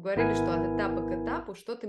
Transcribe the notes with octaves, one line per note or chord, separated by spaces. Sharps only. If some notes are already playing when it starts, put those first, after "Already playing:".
G#1 B3 E4 A#4 B4 G#5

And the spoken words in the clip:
говорили, что от этапа к этапу что-то